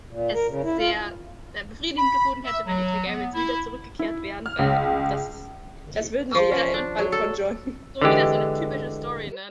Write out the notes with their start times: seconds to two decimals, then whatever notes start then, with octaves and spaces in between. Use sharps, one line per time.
0.11 A#2
0.35 A#4
0.48 C#3
0.64 E4
0.78 F4
1.98 B5
2.45 E5
2.67 F#3
3.06 B3
3.34 E4
3.99 E4
4.46 F6
4.59 C#2
6.35 F3
6.52 C#4
6.74 D4
6.99 F#3
7.12 A4
8.01 D3 E3 G#3 G4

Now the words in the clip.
es sehr äh, befriedigend gefunden hätte, wenn die Targaryens wieder zurückgekehrt wären, weil ähm, das ist das würden sie ja im Falle von John. So wieder so eine typische Story, ne?